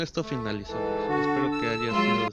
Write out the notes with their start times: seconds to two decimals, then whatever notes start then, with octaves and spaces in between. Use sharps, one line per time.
0.22 A3
0.67 G#2 E3 A4
1.08 D3 F#4
1.52 E6
1.91 F#3 G#3 F4 C6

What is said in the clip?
esto finalizamos. Espero que haya sido de